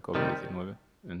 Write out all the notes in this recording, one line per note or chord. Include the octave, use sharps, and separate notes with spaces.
C3 D#3 G3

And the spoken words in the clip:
COVID-19 en